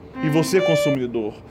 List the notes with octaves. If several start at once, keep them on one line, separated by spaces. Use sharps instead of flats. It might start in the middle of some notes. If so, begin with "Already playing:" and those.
C4
D5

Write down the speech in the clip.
E você, consumidor,